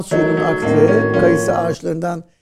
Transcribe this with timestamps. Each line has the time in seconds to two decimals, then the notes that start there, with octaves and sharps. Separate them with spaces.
0.11 F#3 A3 D#4 A#4 C#5
0.37 F#3
0.62 A2 A3 A#3 C4 D#4 F#4
0.88 C#4
1.13 F3 A#3 C#4 F4 A#4